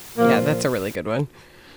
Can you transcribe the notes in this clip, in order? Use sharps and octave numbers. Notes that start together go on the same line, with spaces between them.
A#2 F3 A#3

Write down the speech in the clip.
Yeah, that's a really good one.